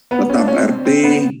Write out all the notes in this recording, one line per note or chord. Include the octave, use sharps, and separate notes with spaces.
B3
C#4
D4
C#4
C4
C4
B3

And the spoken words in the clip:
tetap RT